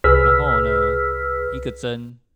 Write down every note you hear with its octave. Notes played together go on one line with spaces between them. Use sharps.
C2 G#4 B4 E6 F6 B6